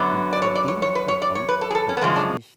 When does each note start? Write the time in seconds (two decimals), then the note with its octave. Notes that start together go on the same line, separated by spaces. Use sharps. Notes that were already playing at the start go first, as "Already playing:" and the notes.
Already playing: F#2 D3 F#3 B3
0.33 D5
0.42 C#5
0.55 D5
0.68 C#5
0.82 C#5
0.95 B4
1.08 C#5
1.22 D5
1.35 C#5
1.49 B4
1.61 A4
1.71 G#4
1.75 A4
1.89 C#4
1.97 B3
2.01 F#2 C#3 F3 G#3 C#4
2.16 D4